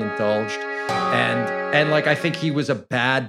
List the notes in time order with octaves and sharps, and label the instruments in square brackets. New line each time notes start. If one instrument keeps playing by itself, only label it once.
[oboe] C#4 [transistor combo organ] G#4 D#5
[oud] F#3 [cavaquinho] G5 D#6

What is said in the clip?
indulged, and and like I think he was a bad